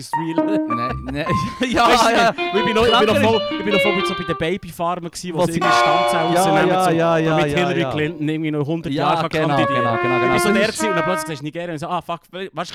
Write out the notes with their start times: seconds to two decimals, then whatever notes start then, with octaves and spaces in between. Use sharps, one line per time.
0.13 A#5
0.38 D#4
0.70 D6
0.90 C2
1.26 C6
2.38 F4
2.56 B4
2.86 D5
3.11 G#2
3.33 D5
3.51 D#4
3.71 C#5
3.85 F4
3.99 G4
5.61 A#2 F#4
9.51 C#5
9.93 F4
10.80 D#4